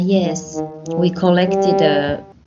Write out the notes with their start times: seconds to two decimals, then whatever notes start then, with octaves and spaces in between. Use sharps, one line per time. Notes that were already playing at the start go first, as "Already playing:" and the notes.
0.24 D#3
0.54 D#3
0.86 E3
1.48 G3